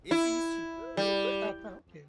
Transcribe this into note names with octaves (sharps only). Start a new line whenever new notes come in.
E4
G3